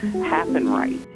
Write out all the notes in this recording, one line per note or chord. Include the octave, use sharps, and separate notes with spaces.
G#3
F#4
E4
A4
C4